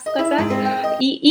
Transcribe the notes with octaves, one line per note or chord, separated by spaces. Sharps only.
D#5
E4
G#2
C4
G5
D#5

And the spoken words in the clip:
сказать. И